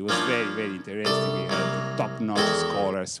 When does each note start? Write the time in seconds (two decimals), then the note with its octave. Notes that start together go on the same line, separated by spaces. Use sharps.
0.09 F3 A#3 C#4 D4 E4 F4
1.05 C2 A4 D5
1.50 C2 F#3 A#3
2.36 E2 D#3 G#3 F#4 A4 E5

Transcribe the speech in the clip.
It was very very interesting. We had top-notch scholars.